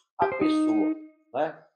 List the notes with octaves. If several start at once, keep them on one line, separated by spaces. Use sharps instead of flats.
G4
C5
D#4